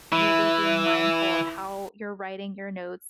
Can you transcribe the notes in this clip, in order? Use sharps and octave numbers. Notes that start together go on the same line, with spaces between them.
E3 E4